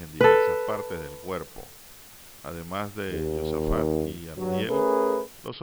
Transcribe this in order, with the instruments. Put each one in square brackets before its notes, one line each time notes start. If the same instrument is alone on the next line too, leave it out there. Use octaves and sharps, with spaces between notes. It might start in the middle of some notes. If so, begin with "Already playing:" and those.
[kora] A4 B4
[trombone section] D#2
G2 F#3
A3 C#4 G#4 A#4 B4